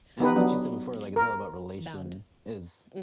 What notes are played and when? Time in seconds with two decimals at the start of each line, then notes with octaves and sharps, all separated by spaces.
0.20 B3 D#4 G4 B4
0.36 F#3 B3 D4
1.16 A#4